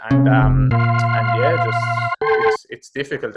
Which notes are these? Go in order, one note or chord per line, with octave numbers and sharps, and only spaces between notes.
C3 C#4
E1
A#2 F5 C6
A4 G5 C6